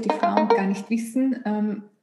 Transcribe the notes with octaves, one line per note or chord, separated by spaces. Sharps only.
D#4
F4
D#4
A#4